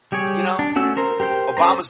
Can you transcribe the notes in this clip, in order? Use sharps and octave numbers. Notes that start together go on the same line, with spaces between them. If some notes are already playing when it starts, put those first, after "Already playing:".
G3 G4 G#4 C#5
D4
A3 C#4 F#4 E6
A#4 C5 A#5
G4 A#4 C5 G5
C#4 A4 C5 A#5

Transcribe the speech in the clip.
You know? Obama's